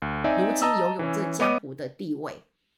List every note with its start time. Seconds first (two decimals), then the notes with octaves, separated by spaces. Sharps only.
0.02 D2
0.24 C4 D#4 D5 E5 G#5
0.62 D#5 A5 A#5 D#6 E6
0.99 E3 C#4
1.40 B3 C#5 D#5 D6 D#7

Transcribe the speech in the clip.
如今拥有这江湖的地位，